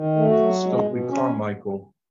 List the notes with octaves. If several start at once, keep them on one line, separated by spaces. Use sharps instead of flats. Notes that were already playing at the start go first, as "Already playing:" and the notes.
Already playing: D#3
A3
F#4
F#3
G#3
B2
C#4